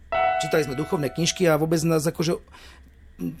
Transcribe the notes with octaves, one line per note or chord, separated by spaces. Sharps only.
E5 F#5